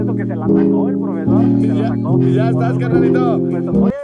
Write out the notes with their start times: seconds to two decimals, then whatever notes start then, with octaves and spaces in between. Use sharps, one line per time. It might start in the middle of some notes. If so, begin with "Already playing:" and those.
Already playing: A#2 G3 C#4 E4 G#4
0.44 E3 G3 C#4 E4 G#4
1.26 A#2 G3 C#4
2.08 C3 F3 C4 G4
2.91 F3 C4 E4 G4
3.72 G3 A#3